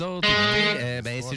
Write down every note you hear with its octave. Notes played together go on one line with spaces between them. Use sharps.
G#3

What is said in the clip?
autres? Ben Écoutez, oui, euh, ben, c'est